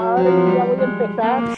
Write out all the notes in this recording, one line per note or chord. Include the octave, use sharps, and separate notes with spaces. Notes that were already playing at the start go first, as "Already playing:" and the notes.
Already playing: F#3
F#3
F3
F3
G3
G#3
A#3
A#3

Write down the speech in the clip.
ay, ya voy a empezar.